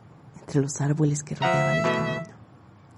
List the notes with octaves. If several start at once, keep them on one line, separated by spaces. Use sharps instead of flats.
F3 E5 F#5 A#5
B2 E3 A3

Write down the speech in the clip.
entre los árboles que rodeaban el camino.